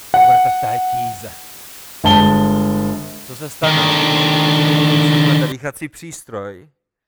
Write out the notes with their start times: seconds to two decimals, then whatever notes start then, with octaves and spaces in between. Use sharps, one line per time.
0.14 F#5
2.04 G1 G#3 A5 G7
3.63 D3 D#3